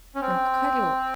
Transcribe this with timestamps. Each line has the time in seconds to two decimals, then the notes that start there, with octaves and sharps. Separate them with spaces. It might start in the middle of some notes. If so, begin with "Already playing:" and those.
0.15 C#4
0.21 C4